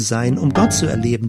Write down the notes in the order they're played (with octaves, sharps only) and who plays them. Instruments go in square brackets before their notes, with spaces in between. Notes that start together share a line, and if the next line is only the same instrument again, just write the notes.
[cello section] F#2
[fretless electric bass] G#1 [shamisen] A3 D4 G4 [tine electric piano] F5 G#6